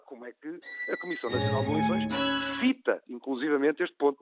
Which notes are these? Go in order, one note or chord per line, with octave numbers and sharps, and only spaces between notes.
B6
A#1 G#2 G#3 C#4 A#6
D#2 A2 G#5 C#7
C#4 B5 E6 F#6 G#6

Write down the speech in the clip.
Como é que a Comissão Nacional de Eleições cita, inclusivamente, este ponto?